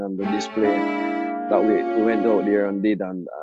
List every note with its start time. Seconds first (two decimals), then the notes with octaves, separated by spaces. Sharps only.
0.20 A3 C#4 G4
0.62 G#3 A#3 D4 E4 F5
1.50 C#4 F4